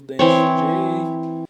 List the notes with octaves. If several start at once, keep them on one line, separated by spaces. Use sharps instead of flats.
E3 C4 C#5